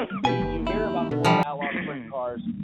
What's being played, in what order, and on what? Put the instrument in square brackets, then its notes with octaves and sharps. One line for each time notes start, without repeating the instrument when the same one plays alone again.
[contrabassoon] G1 [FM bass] B2 [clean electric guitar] G4 B4 G#5
[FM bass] F#1 [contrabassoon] D#2
[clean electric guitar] E4 G4
[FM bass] B2 [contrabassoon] D3
[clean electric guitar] E3 [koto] F3 G3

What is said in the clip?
you, you hear about the World Outlaw sprint cars